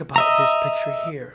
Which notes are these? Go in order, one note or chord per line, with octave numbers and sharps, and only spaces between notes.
D#5 E5 A#5